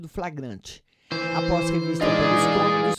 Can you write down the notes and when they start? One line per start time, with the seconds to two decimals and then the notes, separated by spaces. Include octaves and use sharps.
1.12 E3 C5
2.01 G#3 D4 D#4 F4 G#4 D5